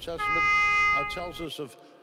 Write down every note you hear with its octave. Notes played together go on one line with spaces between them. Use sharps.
G#4